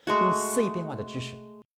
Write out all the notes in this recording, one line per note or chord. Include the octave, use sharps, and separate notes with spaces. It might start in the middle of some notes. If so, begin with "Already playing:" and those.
G#3 A3 F#4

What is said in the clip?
用碎片化的知识，